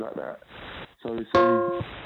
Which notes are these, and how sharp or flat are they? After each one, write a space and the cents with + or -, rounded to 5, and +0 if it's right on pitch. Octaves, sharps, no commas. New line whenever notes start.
F4 +0 C#5 -45